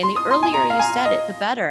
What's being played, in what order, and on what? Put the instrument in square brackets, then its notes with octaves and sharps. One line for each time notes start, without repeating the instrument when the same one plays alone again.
[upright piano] C6
D#6
C6
G#5
A#5
F5
G#5
D#5